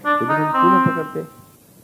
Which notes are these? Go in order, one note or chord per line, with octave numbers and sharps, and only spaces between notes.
D4
D#4
C4